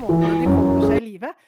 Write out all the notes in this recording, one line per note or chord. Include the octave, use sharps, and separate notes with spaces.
E3
F#2
G#4